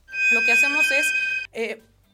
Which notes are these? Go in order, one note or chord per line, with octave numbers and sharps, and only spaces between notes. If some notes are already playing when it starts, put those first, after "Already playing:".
G6 D#7